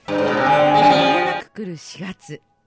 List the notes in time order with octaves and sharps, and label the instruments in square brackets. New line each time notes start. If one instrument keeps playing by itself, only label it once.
[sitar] G2
G#2
B2
C3
[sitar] D3 [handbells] G#5
[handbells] G5
G#5
[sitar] G#3
[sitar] G3 [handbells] G#5
[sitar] F3 [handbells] G5